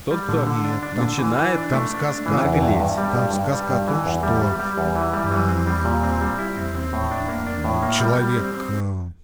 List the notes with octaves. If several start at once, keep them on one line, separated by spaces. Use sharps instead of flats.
G3
D3
D3
D4
D4
D3
E3
E3
D4
A3
D4
D4
E3
E2
G2
G2
G3
G2
G2
G3
G2
E3
E2
G3
G3
G3
E2
E3
G3
E3
C4
G3
A#2
C4
G3
E4
C4
C4
A2
D4
A#3
D4
A2
A#3
G3
G3
C4
C4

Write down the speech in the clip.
Тот, кто Нет, там, начинает там сказка наглеть. Том, там сказка о том, что а, человек а,